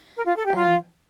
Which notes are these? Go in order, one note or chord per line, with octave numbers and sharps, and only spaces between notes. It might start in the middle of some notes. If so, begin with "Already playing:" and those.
A#4
F4
A4
G4
F4